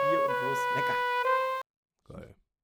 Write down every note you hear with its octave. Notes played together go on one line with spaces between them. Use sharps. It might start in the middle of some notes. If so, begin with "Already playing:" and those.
Already playing: C#5
B4
C5